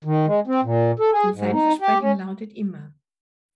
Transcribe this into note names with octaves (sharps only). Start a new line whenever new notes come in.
D#3
G#3
C4
A#2
A4
G#4
G#2
D#4
G4
C#4